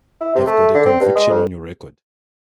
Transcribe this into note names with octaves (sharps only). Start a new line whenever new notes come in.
E4
C3
A3
D3
C4
G2
G#3
F2